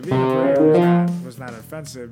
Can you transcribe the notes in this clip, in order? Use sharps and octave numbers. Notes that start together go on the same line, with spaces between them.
C3
C#3
D#3
F3